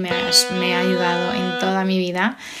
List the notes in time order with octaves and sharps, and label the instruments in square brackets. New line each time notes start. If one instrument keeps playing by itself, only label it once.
[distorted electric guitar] B3 [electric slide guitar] B4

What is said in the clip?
me, me ha ayudado en toda mi vida